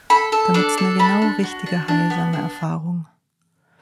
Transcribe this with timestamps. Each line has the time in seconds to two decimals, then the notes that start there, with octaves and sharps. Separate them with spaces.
0.10 A4 B5
0.32 A4
0.54 D4 D6
0.78 A4
0.99 D4 B5
1.22 D4
1.43 F#4
1.66 D4
1.88 D4
2.10 B3
2.33 D4